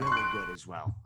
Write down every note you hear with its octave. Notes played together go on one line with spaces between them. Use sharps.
C#6
C6
F#6
D7